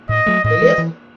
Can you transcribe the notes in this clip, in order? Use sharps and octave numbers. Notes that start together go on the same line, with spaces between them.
A2 D#5
F#3 A3
A2 D#5
E3 G#3
E3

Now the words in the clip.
Beleza?